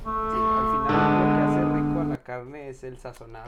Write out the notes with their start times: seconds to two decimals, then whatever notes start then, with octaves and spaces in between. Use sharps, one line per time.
0.06 A3
0.89 D3 G#3 B3 D4